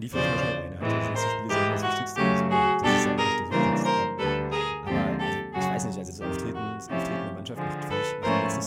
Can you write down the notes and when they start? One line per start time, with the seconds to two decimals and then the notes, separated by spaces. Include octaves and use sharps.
0.14 E2 C#3 F3 C5 D5
0.81 A2 E3 G#3 C4
1.15 A#4 C5
1.49 G#2 E3 G#3 G4
1.83 F#4
2.16 C#3 F#3 A3 C#4 G4
2.50 F#4 G#4
2.83 B2 G3 B3 D4 G4 A4
3.18 G#4 A#4
3.51 C#3 E3 G3 A#3 D4 A#4 C5
3.85 A#4 C5
4.18 D2 D3 G3 A4 B4
4.52 G#4 A#4
4.86 D#2 D3 F3 G#3 C4 G4 A4
5.20 G4 A4
5.53 F#2 C#3 F#3 F#4 G#4
6.20 F2 C3 D#3 G4
6.55 F#4
6.88 C3 F3 A3 C#4 E4 G4
7.56 D3 F3 G#3
7.90 A4 B4
8.23 G#2 F3 A3 C#4 E4 A#4 C5